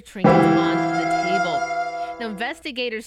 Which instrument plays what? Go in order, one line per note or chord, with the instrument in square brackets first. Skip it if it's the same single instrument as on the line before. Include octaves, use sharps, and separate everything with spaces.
[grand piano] E3 E4 [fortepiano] F#4 G4 C5 [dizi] F5